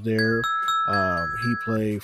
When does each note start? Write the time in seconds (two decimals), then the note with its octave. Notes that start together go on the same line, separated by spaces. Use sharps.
0.19 G#6
0.44 E6
0.68 E6
0.93 G#6
1.17 G#6
1.42 G#6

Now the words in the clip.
there. Um, he played